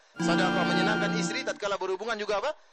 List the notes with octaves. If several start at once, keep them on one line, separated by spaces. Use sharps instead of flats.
D3 F3 A#3 D4 E4 G5 F6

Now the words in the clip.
Sedekah menyenangkan istri tatkala berhubungan juga apa?